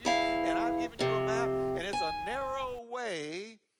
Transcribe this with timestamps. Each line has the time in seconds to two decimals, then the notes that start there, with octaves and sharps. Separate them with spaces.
0.05 E2 E4 F5
0.99 F2 C3
1.93 G#5